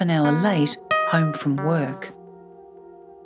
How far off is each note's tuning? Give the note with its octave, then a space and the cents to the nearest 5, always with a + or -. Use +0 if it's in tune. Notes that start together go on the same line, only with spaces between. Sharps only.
B3 -35
D#5 +10
G3 -40